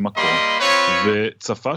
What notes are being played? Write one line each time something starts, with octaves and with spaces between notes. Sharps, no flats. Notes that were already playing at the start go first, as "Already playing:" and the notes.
G3 A#3 D#5 B5 C6
C4 F4 B4 C#5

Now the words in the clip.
מקרון. וצפה